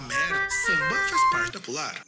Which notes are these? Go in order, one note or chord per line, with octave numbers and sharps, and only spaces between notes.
C#5
G4
B5
A#4
C5
G4
C6
F4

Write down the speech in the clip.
merda, samba faz parte da popular.